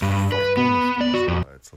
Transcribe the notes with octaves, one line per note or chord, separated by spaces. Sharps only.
G2
B4
B3
D5
F#4
F2